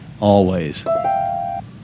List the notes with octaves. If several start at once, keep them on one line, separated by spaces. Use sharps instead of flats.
E5
F5
G5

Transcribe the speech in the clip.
Always.